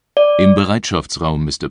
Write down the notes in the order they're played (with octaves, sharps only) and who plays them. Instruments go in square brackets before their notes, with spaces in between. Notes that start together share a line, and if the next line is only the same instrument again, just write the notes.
[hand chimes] D5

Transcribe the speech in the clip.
Im Bereitschaftsraum, Mr.